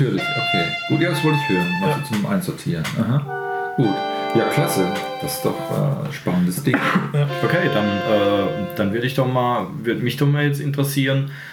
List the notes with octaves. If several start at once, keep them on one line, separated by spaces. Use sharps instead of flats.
F5
A5
G4 A#4 F#5
G3 A3 D4 C5 G5
E4
F4 C5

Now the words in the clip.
Natürlich, okay. Gut, ja, das wollte ich hören, mal Ja. so zum Einsortieren. Aha. Gut. Ja, klasse. Das ist doch äh, spannendes Ding. Ja. Okay, dann, äh, dann würde ich doch mal, würde mich doch mal jetzt interessieren,